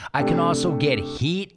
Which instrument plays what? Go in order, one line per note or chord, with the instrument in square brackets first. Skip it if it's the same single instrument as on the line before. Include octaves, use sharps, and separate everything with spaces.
[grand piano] C3 A3 D4 G4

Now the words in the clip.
I can also get heat